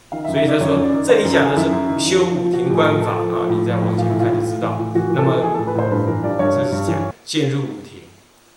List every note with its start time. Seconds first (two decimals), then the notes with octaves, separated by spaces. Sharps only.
0.12 D#3 F5
0.24 E5
0.28 F#2
0.36 E5
0.44 D#3 D5
0.60 F#2 C#5
0.76 F#2
0.84 D5
0.92 D#3
1.09 D#3 C5
1.21 F#2 A#4
1.33 A4
1.41 D#3 G#4
1.56 F#2 E4
1.73 F#2
1.89 D#3
2.06 F3
2.22 F3
2.37 F3
2.53 F3 F#4
2.65 G4
2.70 A2 G#4
2.77 A4
2.85 F3 A#4
3.02 F3 A4
3.17 F3
3.34 F3
3.49 A2
3.66 F3
3.82 A2
3.98 E3 F4
4.10 A2 E4
4.20 F4
4.30 A2
4.47 A2
4.62 E3
4.78 A2
4.95 E3 F#4
5.10 E3
5.19 A4
5.26 E3
5.42 E3 G#4
5.54 A4
5.59 A2
5.67 B4
5.75 A2 C5
5.91 G2 B4
6.07 E3 A#4
6.23 G2 D5
6.39 G2 C#5
6.56 G2
6.72 G2
6.87 E3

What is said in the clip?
所以他说这里讲的是修五庭观法啊，你再往前看就知道。那么这是讲渐入五庭。